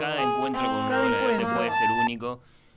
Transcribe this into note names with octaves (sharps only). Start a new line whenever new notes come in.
G#4
C4
A#4
A#3
A5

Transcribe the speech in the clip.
Cada encuentro con una Cada obra encuentro. puede ser único.